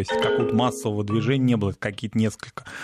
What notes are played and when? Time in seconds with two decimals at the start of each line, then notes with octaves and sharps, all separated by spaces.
0.08 A#3 A4 C5 A#5
0.21 C4 G#4 A#4
0.40 F4
1.10 C#3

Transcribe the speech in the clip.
есть какого-то массового движения не было, какие-то несколько